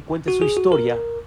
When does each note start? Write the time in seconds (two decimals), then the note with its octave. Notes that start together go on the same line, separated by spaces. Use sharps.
0.28 F#4
0.42 G#4
0.57 F#4
0.72 A#4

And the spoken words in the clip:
cuente su historia,